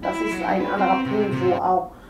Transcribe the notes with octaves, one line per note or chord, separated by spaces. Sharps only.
E4
F#3
B4
C4
C3
C3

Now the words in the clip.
Das ist ein anderer Punkt, wo auch